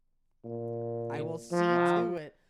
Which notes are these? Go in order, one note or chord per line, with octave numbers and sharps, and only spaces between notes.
A#2
F3